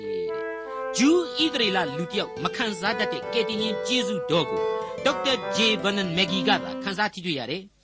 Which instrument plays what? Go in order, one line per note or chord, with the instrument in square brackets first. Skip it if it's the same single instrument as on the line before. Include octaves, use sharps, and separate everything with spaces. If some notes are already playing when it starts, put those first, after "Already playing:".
Already playing: [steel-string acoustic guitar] A4
[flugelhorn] E4
C4
B3
[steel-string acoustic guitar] G4
B4
B4
A4
G4
A4
[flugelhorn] B3 [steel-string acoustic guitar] B4
[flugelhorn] G3 [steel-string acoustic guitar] A4
[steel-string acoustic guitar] A4
[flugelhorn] G3 [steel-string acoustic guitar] B4
[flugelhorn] B3
[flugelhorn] A3 [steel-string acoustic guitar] A4
[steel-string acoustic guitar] B4
C5
D5
[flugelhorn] F#3 [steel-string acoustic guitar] C5
[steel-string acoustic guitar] B4
[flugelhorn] G3
[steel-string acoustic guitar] C4
[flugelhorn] G3 [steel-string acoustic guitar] E4
[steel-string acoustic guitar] D4
[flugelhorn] G3
[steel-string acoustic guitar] C4
[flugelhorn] G3 [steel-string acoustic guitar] C4